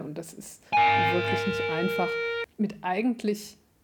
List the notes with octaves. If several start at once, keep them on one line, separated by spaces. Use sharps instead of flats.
A#4 G#5